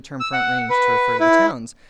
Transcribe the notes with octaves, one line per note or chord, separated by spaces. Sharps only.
E6
F#5
B4
E4